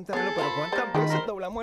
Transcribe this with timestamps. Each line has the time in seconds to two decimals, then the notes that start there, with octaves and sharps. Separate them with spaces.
0.13 B3 G#4 A4 C#5 A5
0.38 F4 A#4 C5 G#5 B5
0.72 G3 A#3 C5 A5
0.94 D#3 F3 G#3 G4 B5
1.10 A#4 C5 C6